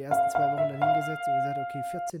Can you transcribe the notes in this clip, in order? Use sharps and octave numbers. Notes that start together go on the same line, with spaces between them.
F5
F5
E5
F5